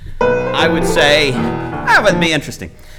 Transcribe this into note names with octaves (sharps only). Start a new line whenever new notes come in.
B1 B4
C5
A2 F3 B4
G4
A4
E1 B4
E2 B2
D2
F3